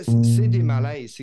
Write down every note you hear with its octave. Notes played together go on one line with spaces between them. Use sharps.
A#2